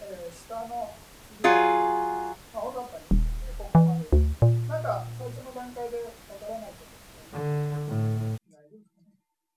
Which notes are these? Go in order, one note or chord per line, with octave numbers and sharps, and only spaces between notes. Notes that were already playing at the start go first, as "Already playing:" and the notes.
F#3 F4 G#4
D#1
E3
D2
A#2
D3
A2